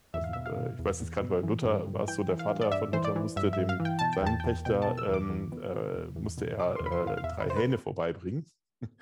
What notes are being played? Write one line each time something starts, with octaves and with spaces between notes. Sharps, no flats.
E2 E5
F5
B2 E5
F5
B2
E2
E2
B2
E3
G2
G2
E3 G5
E3
F5
G2
D5
G2 E5
E3 C5
D5
E3
G2 E5
E5
G2
F5
E3
G5
B2 A5
G5
E2 A5
G5
E2
B2 G5
A5
B2
E6
E2
D6
E2
B2
B2
E2
E2
B2
C3 D6
C6
E2
B5
C6
E3 F5
F5
E2 E5
B4
C3 C5
B4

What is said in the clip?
Also äh, ich weiß jetzt gerade, bei Luther war es so, der Vater von Luther musste dem seinem Pächter ähm, äh, musste er äh, drei Hähne vorbeibringen